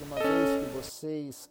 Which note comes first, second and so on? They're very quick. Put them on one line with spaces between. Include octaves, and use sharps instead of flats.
D#5 A4 C#4